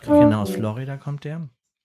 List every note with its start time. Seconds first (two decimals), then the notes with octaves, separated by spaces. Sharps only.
0.08 D4
0.38 G2 F#3